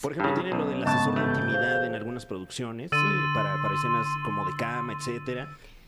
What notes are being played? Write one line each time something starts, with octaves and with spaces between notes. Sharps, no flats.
G2 C#3
B1 C#4
C#2 G#2 C#3 B3 A5
A1 A3 G6
G#4 C5 F5
D3 C6 E6 A6 D#7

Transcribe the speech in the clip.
Por ejemplo, tienen lo del asesor de intimidad en algunas producciones, eh, para, para escenas como de cama, etcétera.